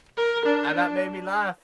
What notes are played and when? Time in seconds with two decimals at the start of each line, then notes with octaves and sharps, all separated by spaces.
0.17 A#4
0.46 D4
0.74 D4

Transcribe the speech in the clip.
and that made me laugh.